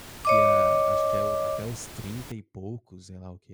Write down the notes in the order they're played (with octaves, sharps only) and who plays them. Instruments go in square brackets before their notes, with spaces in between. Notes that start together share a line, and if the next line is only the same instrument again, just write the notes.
[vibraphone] C#5 D#5 D6